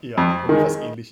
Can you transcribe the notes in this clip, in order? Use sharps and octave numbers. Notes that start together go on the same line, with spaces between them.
F2
D#3 G#3